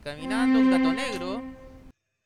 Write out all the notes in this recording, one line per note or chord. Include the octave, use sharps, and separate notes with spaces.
C4